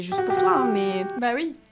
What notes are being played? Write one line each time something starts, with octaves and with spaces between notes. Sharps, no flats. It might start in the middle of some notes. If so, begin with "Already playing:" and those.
G4
F#4
G4
F#4
G4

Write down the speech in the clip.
juste pour toi, hein, mais Bah oui.